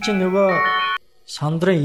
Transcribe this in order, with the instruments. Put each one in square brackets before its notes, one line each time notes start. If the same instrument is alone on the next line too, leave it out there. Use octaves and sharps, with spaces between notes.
[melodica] F#5 G#5 E6 [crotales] D7
[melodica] E5
[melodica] F#4 A4 [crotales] A#6 C#7
[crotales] F#6 A6 G7
C#6 F#6 D#7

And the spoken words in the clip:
чинь нөгөө сондрын